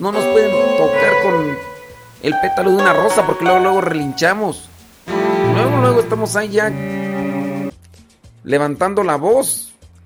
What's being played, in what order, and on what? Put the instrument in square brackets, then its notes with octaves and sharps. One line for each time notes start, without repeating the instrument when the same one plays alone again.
[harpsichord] B3 G4 E5 [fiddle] C#5
[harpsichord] A2 B3 C4
[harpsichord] D3 [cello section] B4
[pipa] G5
C#5
F#3
F#5
[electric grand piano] F3 G3 A3 [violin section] E4 G4 D5
[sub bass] A#2
[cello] C#3 G3